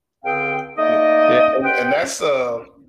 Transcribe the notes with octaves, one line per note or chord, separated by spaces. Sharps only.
C#2 D3 C4 G#4 F5 G5
A3 A#3 D#4 D5 D#5
G4 B4 C5 F#5 G5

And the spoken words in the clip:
Yeah. Yeah. And, and that's, uh,